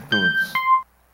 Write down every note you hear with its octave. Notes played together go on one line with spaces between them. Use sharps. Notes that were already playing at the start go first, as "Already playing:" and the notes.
G6
C6